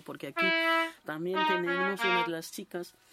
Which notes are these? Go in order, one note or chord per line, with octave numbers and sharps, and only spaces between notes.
E4
D#4
C#4
A#3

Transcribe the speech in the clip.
Porque aquí también tenemos una de las chicas